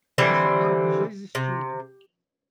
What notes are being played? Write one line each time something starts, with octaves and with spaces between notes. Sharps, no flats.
D3 E3 G3 C4
C3